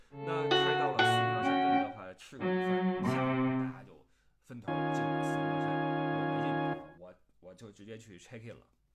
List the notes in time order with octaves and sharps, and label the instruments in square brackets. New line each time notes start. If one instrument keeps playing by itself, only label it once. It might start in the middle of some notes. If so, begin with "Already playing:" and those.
[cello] C#3 A4
[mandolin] F#4
[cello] A#2 [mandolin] F#4
[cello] C#4 G5
[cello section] F#3
C3
[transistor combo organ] D#3 C#4 F4 G#5